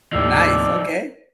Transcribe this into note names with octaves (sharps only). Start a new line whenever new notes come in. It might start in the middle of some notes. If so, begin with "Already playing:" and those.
D#2 A2 C3 F3 D#4 D5 E6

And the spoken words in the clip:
Nice. Okay.